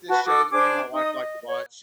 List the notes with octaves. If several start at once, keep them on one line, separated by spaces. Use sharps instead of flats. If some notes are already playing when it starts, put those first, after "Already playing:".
F#4 B4 A5
F#4 A4 D6 D#6
D4 G#4 C5 D6
D#4 D#5 D#6
D#5
C#5